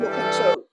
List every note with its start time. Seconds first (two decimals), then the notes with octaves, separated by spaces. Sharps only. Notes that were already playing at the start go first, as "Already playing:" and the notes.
Already playing: G2 E3 G3
0.13 A4